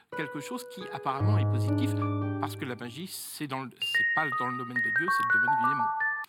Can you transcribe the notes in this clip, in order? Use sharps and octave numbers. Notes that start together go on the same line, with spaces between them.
B4
G#4
G#2
D4
D6
G4
F7
A#6
D#6
A#6
G6
C#6
F#6
A5
D6
A5
A6